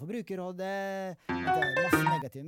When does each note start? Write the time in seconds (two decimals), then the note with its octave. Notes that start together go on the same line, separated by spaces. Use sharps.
1.29 F2
1.47 F#4
1.62 A6
1.77 C5
1.93 D#3
2.06 A#5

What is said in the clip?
Forbrukerrådet, masse negative